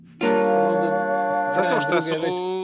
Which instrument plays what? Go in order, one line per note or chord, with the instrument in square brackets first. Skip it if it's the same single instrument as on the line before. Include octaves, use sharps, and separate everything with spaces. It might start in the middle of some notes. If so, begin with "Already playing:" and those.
[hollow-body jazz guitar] G3 A#3 F4 [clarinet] D4 [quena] C#5 [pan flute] F5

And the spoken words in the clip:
Orlando... Zato što su već...